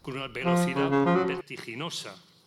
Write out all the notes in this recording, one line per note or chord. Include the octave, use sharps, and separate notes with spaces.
F3
C#3
C#3
F3
F#3